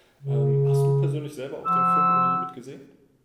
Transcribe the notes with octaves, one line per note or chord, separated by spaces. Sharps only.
C#3
F3 F#5 C6 D6 E6